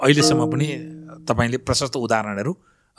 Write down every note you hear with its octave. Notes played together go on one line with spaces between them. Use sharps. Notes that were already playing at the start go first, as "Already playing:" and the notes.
E3 D#4 A#4 F5